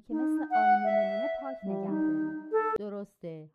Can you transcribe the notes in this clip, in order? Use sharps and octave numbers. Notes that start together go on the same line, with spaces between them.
D#4
F#5
E5
G3
D#4
A4